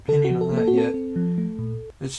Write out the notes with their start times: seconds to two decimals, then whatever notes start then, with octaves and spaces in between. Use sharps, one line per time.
0.08 C#3 A4
0.24 F#4
0.30 F3
0.41 A4
0.52 A#3
0.57 A4
0.68 F#4
0.74 C4 A4
0.94 C4
1.16 F3
1.38 A3
1.59 A#2